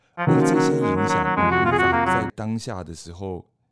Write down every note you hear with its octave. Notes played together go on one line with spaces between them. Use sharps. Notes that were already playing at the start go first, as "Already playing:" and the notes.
F3
D#3 F#3 A#3 C#4 F#4
F3
F#3
G#3
F#3
F#3
F#3
F2 C3 F3 G#3
F#4
F4
G#4
F#4
A#3
F#3